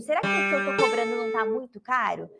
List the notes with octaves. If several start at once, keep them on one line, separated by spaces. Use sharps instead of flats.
G3
A4